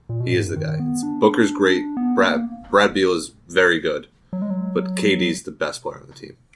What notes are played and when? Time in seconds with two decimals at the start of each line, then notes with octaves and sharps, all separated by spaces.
0.09 A#2
0.20 B2
0.33 G#2
0.44 F#2
0.56 D#3
0.80 B3
1.03 D4
1.97 B3
2.21 A#3
4.33 F#3
4.42 G#3
4.50 F#3